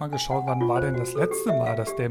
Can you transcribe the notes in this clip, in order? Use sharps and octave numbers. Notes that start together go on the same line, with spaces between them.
G#5
F#5
G#5
F4
C5
F#4
A4
G4
E5
F5
G4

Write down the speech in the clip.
mal geschaut, wann war denn das letzte Mal, dass der